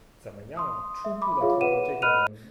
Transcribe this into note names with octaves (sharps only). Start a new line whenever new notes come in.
C6 D#6
E5
B5 D6
F4 G#4 C#5 E5 F5
B4 F#5 D#7 E7
D#5 B5 F6 F#6 D#7 F7